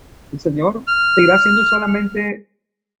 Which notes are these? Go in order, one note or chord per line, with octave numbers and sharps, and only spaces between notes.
F6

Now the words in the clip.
el Señor seguirá siendo solamente